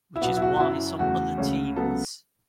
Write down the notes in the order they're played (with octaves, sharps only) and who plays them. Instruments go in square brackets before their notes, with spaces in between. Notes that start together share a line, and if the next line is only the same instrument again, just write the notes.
[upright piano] E4
B1 B2 B3 F#4
E4
F#4
F#4
F#1 F#2 F#3 E4
E2 C#3 A3 F#4
C#2 C#3 A3 C#4
C#2 C#3 F#3 B3 A4